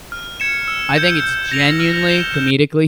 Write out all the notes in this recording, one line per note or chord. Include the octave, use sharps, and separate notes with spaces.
F6
G#6 C#7 E7
E6
G6 C#7
G6
A#6 F7
F6
A#6 E7 G7
G6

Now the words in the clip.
I think it's genuinely comedically